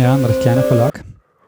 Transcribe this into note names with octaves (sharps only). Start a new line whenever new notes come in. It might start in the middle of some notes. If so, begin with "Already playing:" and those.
C4 C5
C4 C5
G#4 D5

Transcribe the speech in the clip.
Ja, ein recht kleiner Verlag.